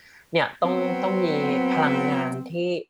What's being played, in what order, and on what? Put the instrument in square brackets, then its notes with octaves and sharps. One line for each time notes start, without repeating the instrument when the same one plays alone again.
[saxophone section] F#3 B3 C4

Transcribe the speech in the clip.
เนี่ยต้องต้องมีพลังงานที่